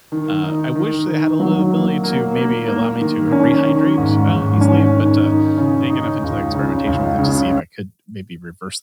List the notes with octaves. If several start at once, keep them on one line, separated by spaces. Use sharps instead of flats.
D#3
D#4
D#3
D#3
F#3
A#3
A#3
A#3
A#3
D#3
C#4
D#3
G#2
G#2
C#4
D#3
D#4
C#3
D#4
C#2
C#3
C#2
C#3